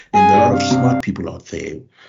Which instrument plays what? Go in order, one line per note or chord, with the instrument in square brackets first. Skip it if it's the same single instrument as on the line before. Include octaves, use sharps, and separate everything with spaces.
[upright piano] G#3 [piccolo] G#5
[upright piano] G2
[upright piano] C3 [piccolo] F5
[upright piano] C3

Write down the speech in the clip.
And a lot of smart people out there